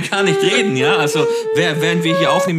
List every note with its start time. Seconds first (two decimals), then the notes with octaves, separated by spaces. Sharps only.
0.15 G4
0.79 A4
1.12 A#4
1.44 A4
1.76 A4
2.08 C#5